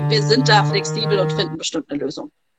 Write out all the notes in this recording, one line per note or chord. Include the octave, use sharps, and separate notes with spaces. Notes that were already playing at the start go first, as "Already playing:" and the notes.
Already playing: D3
D3
D#3
D#3